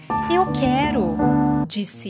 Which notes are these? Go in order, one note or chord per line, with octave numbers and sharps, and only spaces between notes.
D2 A5 D6
D3 B3 D4
D2
D3 B3 D4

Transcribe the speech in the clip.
Eu quero, disse